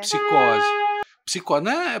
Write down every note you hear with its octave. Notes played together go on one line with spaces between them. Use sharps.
G#4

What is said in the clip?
Psicose. Psicose, né?